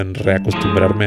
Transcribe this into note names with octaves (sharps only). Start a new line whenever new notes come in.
G2 E7
A2 F3 G#3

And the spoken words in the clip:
en reacostumbrarme